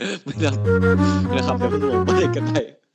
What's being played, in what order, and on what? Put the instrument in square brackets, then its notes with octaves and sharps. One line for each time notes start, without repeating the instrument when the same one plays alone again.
[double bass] G#2
[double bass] F#2 [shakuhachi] A#4
[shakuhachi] A#4
D4
D4
[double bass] F#2 [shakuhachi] B3
[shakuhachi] B3
G#4
G#4
[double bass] F#2 [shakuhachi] F#4
[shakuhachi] F#4
[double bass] A#2 [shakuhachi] F4
[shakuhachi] D#4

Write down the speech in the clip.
ไม่นับนะครับอย่าเพิ่งหลงประเด็นกันไป